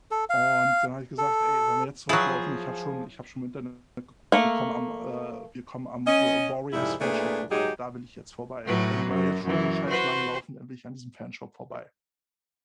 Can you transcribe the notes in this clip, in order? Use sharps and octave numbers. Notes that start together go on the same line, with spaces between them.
A4
F5
A4
F3 F#3 E4 G#4
A3 A#3
C#4 D#5
F2 G#2 C3 G3 G#3 E4
A#2 A3 B3 D4 E4 G#4
G#2 F#3 G#3 D#4 G4 G#4
A2 F#3 B4
F#2
F#2 E3
F#4 B4 C5